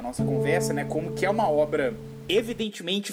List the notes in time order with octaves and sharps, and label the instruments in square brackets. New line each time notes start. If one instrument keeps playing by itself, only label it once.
[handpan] C#3 A3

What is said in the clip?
nossa conversa, né? Como que é uma obra evidentemente